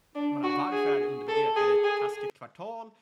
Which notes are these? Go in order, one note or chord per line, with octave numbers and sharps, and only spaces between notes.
D4
F#4
G#4
A4
G#4
G#4